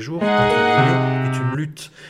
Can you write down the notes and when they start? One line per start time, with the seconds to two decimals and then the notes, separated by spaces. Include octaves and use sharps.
0.21 G#3 D#4 G#4 D#5 F#5
0.50 A#3
0.77 C3